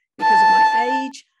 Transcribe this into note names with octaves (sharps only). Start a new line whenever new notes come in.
A5